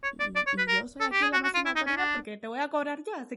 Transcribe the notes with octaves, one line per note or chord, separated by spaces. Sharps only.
C#5
D5
D5
C#5
B4
A#4
A4
G4
G#4
F#4
F#4
F4
E4
D#4
C#4
D4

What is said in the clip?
Y, y yo soy aquí la máxima autoridad porque te voy a cobrar yo, así